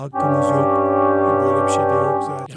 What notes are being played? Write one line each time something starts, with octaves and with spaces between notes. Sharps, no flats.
G2 C#4 G4